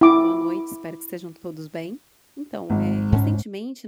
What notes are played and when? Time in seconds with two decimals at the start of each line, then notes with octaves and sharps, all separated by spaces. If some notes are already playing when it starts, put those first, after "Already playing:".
0.01 E4 D6
2.70 G#1
3.12 G#2 C#4